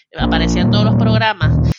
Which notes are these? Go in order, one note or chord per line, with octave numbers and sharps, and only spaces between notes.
A#1 F3 A#3 D4
A#2 F#3 G3 A#3
A1 D2 A#2 D#3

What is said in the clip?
aparecía en todos los programas,